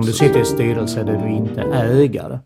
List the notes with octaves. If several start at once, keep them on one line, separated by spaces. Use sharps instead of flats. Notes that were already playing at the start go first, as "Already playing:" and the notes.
D2 C#3 E3 G4
A#4
G2 D3 G3
A#2 A#3 E4
G2 F#3 C#4 E4 G4
B2 G3 A#3
D2 C#3 E3 B4